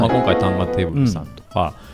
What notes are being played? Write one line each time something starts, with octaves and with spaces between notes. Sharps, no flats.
C4 E4 F#4 G#4
A3 B3 F4 D#5
B3